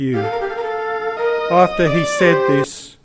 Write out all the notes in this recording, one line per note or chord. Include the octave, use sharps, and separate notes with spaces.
G4 F5
A4
A#4
G4
A4 F5
A#4
A4
A#4 D#5
D5
G4 C5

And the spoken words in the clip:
you. After he said this,